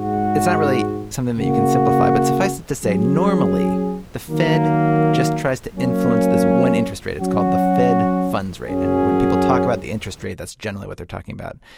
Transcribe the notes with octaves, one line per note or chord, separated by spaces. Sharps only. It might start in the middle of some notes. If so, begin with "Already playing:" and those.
Already playing: G#2 G#3 F#4
C#3 A#3 F#4
F#3 C#4 G#4
D#3 F#3 A#3
F#3 A#3 C#4
F#3 C#4 F#4
F#2 F#3 C#4 G#4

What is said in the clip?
it's not really something that you can simplify, but suffice it to say, normally the Fed just tries to influence this one interest rate. It's called the Fed funds rate. And when people talk about the interest rate, that's generally what they're talking about.